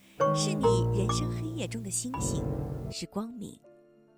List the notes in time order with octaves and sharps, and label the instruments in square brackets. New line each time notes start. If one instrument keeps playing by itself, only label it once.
[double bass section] D#3 G#3 [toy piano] B4 C#5 C#6
[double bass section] A#1 [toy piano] A#4 A#5 C6
[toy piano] D6
[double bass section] F#1 B1 D3 [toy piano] B5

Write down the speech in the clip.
是你人生黑夜中的星星，是光明。